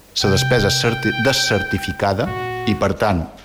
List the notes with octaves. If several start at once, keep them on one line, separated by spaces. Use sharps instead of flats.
C3 G5
A#2 A#3 F#4